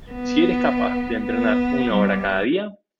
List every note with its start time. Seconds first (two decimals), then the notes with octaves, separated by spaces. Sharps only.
0.11 B3
1.24 B3
1.90 G3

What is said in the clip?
si eres capaz de entrenar una hora cada día,